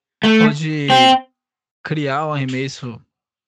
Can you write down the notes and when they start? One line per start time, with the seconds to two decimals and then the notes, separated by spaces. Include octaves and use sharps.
0.23 A3
0.90 C4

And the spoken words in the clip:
pode criar o um arremesso